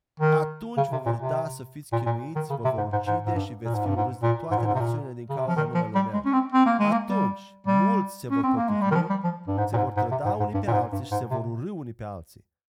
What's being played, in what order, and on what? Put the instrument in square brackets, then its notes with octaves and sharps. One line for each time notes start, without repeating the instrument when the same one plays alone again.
[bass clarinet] D#3
C#3
C3
A#2
C3
A#2
A#2
D#3
C#3
C3
G#2
G#2
G#2
G#2
G2
A#2
G#2
G2
G#2
A#2
G#2
A#2
G#2
C3
A#2
C#3
C3
F3
D#3
F3
G3
G#3
C#4
C4
C4
A#3
G#3
A#3
G3
G3
C#4
C4
A#3
G#3
G3
D#3
F3
G3
F3
G2
G#2
A#2
G#2
G#2
C3
G#2
G#2
G2
A#2
G#2
G2
G#2
C3